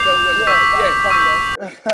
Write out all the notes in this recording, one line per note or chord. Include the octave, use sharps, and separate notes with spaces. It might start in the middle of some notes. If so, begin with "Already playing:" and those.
Already playing: D6 G6 C7 F7
C#6 E6 G6 B6
C#6 E6 G6 B6